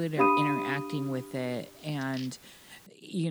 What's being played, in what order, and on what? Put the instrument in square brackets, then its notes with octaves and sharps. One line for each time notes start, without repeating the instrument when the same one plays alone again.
[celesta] D4 G4 F5 B5 D#6 D#7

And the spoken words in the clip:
it or interacting with it. And you